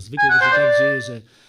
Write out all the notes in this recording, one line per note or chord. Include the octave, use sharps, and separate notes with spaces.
G#5
F#5
C5
D5